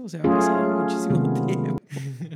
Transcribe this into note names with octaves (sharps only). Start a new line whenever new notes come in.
F#3 A3 C#4 F4 G#4
C3 D#3 G#3 B3